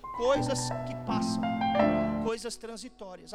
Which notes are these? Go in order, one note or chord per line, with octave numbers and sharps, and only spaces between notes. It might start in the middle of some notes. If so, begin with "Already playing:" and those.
C6
B5
A5
B2 B3 D4 G5
A5
A5
E5
A2 F3 C4
F5
G5
D5
D2 D3 F3 E5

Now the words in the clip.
Coisas que passam, coisas transitórias.